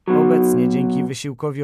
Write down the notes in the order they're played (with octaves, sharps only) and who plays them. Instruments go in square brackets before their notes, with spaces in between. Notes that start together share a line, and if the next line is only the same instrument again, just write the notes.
[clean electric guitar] B2 F#3